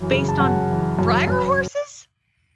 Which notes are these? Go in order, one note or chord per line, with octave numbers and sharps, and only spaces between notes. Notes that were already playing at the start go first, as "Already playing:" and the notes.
Already playing: F#2 E3
C#3
A5
F#2 F#5
E3
F#2
F#2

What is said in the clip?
based on Breyer horses.